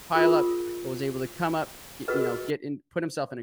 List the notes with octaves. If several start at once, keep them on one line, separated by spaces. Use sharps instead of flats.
F4 G#4 A#4 D#6
F#4 G#4 A#4 B4 D#5